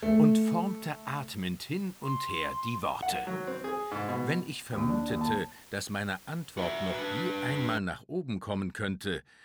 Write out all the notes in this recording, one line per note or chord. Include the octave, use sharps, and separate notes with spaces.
A3
C6
F#5
F#3
C4
G#4
G#2
B2
D#2
D4
D#2
A5
F#4 E5
D4 B4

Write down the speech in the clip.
und formte atmend hin und her die Worte. Wenn ich vermutete, dass meine Antwort noch je einmal nach oben kommen könnte,